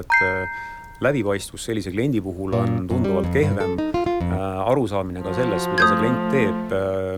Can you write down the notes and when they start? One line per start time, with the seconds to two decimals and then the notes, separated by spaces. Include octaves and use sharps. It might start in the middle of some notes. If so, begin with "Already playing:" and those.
0.10 A#5 G6 C7
2.53 A#2
2.90 F#2
3.04 G3
3.24 F2
3.43 G2
3.60 A4
3.78 D#4
3.94 F4
4.06 F4
4.21 F2
5.23 F3 F#4
5.78 A3 D#6 G6 G#6